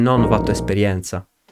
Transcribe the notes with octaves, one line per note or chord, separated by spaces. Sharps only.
E1 A#1 D#4 A#4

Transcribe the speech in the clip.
no hanno fatto esperienza.